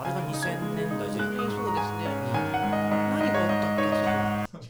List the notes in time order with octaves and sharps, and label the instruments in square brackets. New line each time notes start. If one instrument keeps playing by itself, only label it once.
[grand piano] C#3 G#5
D#4
G#6
G#3
D#4
G#3 F#6
D#6
G#2
C#6
A#5
G#2 G#5
C#4
D#3 G#5
F#5
G#2
D#5
G#2 D#5
G#2 D#5
C#5
G#2 D#5
D#5
D#4 C#5
D#5
G#2 F#5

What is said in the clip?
あれが2000年代前半、ねそうですね、うん。何があったっけあそこ？